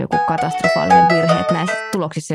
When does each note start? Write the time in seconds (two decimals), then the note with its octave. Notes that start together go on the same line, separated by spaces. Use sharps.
0.12 B3 G#5
0.38 F#5
0.51 F#4 A4
0.64 E5
0.90 B3 G#5
1.10 E5
1.28 F#4 A4 D#5
1.49 D#5
1.67 A3 E5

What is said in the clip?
joku katastrofaalinen virhe, että näissä tuloksissa